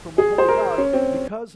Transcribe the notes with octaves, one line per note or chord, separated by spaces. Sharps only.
G#4
C5
A#4
C#4
C4